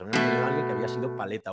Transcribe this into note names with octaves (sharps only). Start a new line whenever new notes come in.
B2 A3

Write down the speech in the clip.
Habíamos tenido a alguien que había sido paleta.